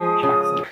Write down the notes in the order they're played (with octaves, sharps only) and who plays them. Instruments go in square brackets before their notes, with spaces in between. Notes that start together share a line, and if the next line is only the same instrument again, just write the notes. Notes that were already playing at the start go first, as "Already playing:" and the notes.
Already playing: [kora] F3 G#3 [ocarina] D#6
[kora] C#3